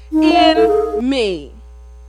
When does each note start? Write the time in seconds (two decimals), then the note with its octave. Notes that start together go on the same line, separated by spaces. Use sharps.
0.13 D#4
0.33 F5
0.56 A4
0.68 G#4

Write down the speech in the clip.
in me.